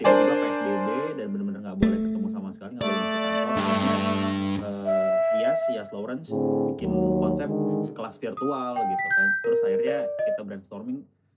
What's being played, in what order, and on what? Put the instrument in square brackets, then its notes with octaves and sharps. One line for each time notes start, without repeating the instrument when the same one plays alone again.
[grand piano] D4 A#4 C5 D5 G#5
[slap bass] A3
[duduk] A3 [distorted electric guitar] D5
[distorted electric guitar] G2
[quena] E5
[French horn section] A2 D3 C4 G#4
D#2 F#3
D3 D#3 G#3
[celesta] D#6
G5
B6
G6
A#4
D5
D#5